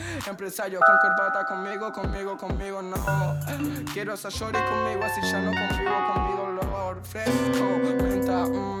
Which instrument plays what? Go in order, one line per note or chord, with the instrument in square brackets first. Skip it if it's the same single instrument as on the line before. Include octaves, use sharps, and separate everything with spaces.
[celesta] E5 G5 D#6 E6 F#6
[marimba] D3
D4
[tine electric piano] F#4 C5
A5
F#2 A6
F#5 A#5
F#4 G#4
[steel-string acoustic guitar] D2 C3 B3 C4